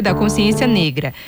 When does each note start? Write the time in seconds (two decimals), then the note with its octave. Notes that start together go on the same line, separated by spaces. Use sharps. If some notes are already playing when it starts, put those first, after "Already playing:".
0.08 D2
0.51 D3 A3